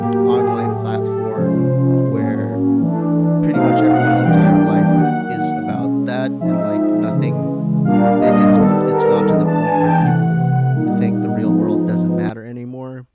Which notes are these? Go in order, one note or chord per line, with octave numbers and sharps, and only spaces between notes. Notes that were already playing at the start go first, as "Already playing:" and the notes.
Already playing: A2 F#3 A#3 G4
G#4
F#4
A2 F#3 A3 G4
A4
C3 F3 G#3 C#4 C5
A2 F#3 A#3 C#4
E3 A3 D4
B2 F#3 A3 C4 D#4 F5
F#5
E3 G3 A#3 D4 G5
D#3 F#3 A#3 F#5
B2 G#3 C#4
F3 G#3 C4 D#4 E5
C#3 E3 G#3
A#2 G3 A#3 D4 F5
D#5
D#3 G3 B3 A4
A#4
E3 G#3 B3 D4 D#5
A5
G#5
G5
C3 E3 A3 F#5
A#2 G3 A#3 D#4 F#5
F3 G#3 B3 D#4